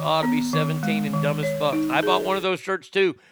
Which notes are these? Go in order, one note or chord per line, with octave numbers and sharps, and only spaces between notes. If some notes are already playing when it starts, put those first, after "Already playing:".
Already playing: D#3
B3
D#3
G#3
D#3
C#5
D#4
G#4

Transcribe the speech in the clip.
Ought to be seventeen and dumb as fuck. I bought one of those shirts too.